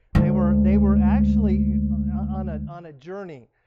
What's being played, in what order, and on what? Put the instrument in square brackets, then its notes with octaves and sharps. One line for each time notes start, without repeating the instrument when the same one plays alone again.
[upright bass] D2 G#3